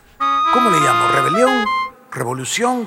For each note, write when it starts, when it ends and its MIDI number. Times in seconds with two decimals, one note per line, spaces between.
0.21 0.38 61
0.21 1.34 87
0.46 0.77 64
0.81 1.25 65
1.34 1.46 76
1.46 1.64 68
1.66 1.84 84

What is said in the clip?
¿cómo le llamo? ¿Rebelión? ¿Revolución?